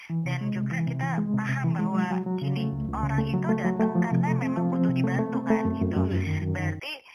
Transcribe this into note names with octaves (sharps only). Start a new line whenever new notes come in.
E3
C3
G#3
C3
E3
C3
E3
G#3
C3
C3
E3
G#3
F#3
F#3
F#3
C#3
A3
C#2
C#2
C#3
A3
F#3
A3
F#3
A3
F3
C3
A3
C4
F3
C4
C3
A3
A3
C4
A3
F#2
F#2
F#2
F#2
D#3
F#2
D#3